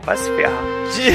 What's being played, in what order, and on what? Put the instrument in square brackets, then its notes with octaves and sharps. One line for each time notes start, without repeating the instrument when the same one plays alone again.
[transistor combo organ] C4 [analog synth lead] A#4